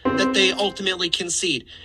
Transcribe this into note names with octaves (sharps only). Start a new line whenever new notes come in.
C4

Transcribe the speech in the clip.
that they ultimately concede